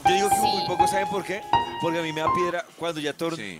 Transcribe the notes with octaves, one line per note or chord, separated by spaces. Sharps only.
G5
G5
G#5
G#5
A#5
C6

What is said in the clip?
Yo digo que Sí. muy poco, ¿saben por qué? Porque a mí me da piedra cuando ya, tor- Sí.